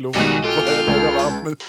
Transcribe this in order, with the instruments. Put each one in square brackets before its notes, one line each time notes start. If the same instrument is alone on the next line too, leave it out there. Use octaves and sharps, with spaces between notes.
[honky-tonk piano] B1 G#3 F#6 [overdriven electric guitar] G2 D#3 [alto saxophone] G3 [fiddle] F#4 D#6
[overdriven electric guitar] F4 [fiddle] G4 F6 [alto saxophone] A4
[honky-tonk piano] C#2